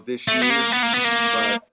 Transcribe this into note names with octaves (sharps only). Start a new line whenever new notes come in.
A3
B3
A#3
B3
A#3
B3
A#3